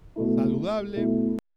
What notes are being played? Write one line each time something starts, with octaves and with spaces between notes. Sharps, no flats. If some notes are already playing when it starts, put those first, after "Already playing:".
B2 A3 E4
B2 A3 E4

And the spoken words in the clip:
saludable,